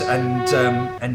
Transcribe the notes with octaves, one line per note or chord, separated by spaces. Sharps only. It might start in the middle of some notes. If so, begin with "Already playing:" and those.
Already playing: F#4
F#4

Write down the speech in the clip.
and um, and